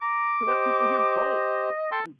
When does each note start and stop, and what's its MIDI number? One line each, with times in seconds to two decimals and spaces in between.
0.02 0.39 82
0.02 1.33 86
0.47 1.70 67
0.47 1.70 72
0.47 1.88 75
1.91 2.03 69
1.91 1.99 79
1.91 1.99 84